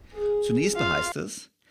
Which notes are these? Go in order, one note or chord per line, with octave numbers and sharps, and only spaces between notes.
G#4
F4 F5